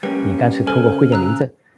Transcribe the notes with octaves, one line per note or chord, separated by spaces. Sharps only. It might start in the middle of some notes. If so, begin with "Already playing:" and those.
G3 A#3 C#4 B4
C#3 A4 C5 G#5 F6
A#5 E6 F#6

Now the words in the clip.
你干脆通过会见临政，